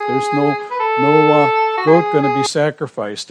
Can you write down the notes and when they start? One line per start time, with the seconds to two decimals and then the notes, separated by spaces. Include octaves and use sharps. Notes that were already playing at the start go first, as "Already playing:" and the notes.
Already playing: G#4
0.71 B4
0.80 A4
1.78 F#4
1.87 G#4
2.23 G#4